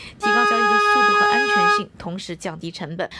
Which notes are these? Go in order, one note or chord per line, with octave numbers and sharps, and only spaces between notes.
G#4 G#5 D#6